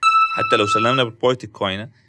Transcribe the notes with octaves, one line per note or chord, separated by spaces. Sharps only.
E6